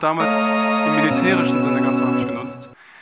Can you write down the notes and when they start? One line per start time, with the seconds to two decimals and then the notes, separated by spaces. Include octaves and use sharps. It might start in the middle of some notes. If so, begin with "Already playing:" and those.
0.20 A3 C#5 D#5 F5 A#5 D#6
1.10 B2 C#4 E6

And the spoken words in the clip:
damals im militärischen Sinne ganz häufig genutzt.